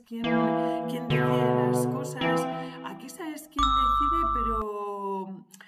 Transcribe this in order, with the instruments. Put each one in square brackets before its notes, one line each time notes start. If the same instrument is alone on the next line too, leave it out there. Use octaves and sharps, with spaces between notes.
[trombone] E3 [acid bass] A#3
[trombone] B2 [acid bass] D3
[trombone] E3 [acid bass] C4
[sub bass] G#1 [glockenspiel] D6 E6